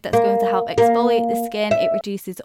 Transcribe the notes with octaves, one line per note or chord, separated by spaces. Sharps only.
A#3
A#3
E5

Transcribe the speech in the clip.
that's going to help exfoliate the skin. It reduces